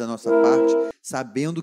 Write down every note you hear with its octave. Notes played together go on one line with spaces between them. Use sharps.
A3 C4 E4 A#4